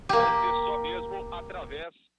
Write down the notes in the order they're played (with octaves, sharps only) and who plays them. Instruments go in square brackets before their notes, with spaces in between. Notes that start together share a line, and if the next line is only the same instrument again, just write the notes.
[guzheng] A#3 G4